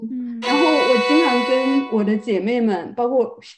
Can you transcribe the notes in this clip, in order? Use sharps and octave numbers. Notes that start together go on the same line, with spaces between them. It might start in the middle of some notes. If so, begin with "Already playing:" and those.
F#4 B4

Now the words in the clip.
嗯。然后我经常跟我的姐妹们，包括